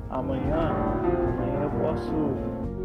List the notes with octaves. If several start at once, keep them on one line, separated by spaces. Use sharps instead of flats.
F1
D#2 D3
A#1
A2 G3 D4 G4
D2
C3 F3
A#2
G3 D4 F4
C2
A#2 G3 A#3
A#2
F3 A3 C4 D#4
A#2
A3 C4